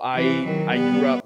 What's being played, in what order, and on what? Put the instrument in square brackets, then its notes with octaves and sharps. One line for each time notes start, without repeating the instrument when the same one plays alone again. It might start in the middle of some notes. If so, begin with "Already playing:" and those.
[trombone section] C3 [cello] E3
[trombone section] D#3 [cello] F#3
[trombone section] G3 [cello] B3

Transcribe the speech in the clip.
I I grew up.